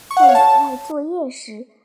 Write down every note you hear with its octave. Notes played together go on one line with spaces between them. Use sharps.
C#6
F#5
F5
C#5
A5